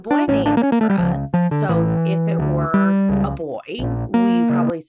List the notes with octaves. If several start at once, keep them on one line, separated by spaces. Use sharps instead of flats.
D4
A1 A2 C#4
D4
A#3
C#4
A#3
A3
G3
C#2 C#3 F3
F3
D3
A1 A2 E3
D2 D3
G3
C#2 C#3
A#1 A#2
A#3
C#3